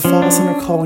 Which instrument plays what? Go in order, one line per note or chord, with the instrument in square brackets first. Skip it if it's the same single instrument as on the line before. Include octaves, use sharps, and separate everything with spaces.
[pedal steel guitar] F3 [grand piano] C#4
[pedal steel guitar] D4